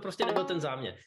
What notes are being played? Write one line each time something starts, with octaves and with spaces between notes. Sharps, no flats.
A#3
G#3
C#4